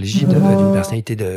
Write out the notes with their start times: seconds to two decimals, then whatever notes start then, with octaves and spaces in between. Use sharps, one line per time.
0.13 G3
0.20 C#3
0.27 F#3
0.34 D3
0.40 G3